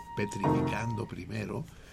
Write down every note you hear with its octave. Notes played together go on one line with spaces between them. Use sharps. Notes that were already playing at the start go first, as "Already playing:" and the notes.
Already playing: A#5
F2 C3 D#3 F#3 A3 A#5